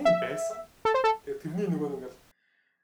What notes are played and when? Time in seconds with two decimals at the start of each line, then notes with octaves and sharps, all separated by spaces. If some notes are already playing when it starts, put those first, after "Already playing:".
0.05 E5
0.85 A4
0.94 C5
1.04 A4